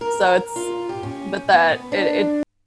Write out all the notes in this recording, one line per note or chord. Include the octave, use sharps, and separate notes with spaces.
A#4
F4
G4
C#4
B3
D4